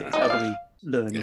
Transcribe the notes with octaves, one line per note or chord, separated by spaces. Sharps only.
D#4
D5
F5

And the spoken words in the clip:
Yeah. How do we learn yeah.